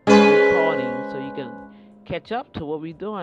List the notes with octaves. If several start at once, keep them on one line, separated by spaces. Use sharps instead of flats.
G#3 C#4 B4 C5